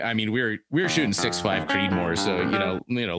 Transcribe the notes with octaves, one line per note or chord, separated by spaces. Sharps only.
D#2
F2
D#2
C#4
A2
G2
A1
G3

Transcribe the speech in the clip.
I mean, we were we were shooting six five Creedmoor, so you know, you know,